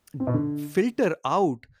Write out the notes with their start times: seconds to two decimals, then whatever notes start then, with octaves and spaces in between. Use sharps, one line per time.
0.20 C4
0.27 B2
0.34 D3